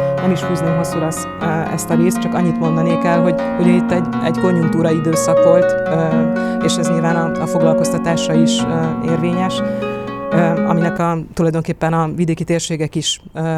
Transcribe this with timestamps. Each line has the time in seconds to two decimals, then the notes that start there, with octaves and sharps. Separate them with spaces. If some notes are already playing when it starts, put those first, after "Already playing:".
Already playing: C#3 F3
0.17 F#2
0.42 F#2
0.67 F3
0.92 D#4
1.17 D#4
1.41 G#2
1.66 F3
1.91 A#3
2.15 F3
2.39 F3
2.64 C#4
2.90 C#4
3.14 A#3
3.38 F2
3.63 A#3
3.89 B2
4.13 B2
4.37 A#4
4.62 G#3
4.88 D#4
5.13 C#5
5.37 D#4
5.62 F#4
5.86 F#3
6.11 A#3
6.36 F#4
6.61 F#3
6.85 F#3
7.10 F#4
7.35 C#5
7.60 A#3
7.84 C#4
8.09 A#3
8.34 A#3
8.59 B2
8.83 B2
9.08 B2
9.33 C#4
9.57 G#3
9.82 G#4
10.07 C#4
10.31 G#3
10.57 G#3
10.81 F#4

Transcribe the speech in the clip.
nem is fűzném hosszúra az, ezt a részt, csak annyit mondanék el, hogy ugye itt egy, egy konjunktúra időszak volt, és ez nyilván a, a foglalkoztatásra is érvényes aminek a, tulajdonképpen a vidéki térségek is